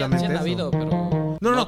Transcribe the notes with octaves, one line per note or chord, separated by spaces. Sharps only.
F3
D#3
F3
D#3